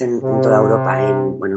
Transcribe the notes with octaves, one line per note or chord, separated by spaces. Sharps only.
C3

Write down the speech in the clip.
en, toda Europa, en, bueno,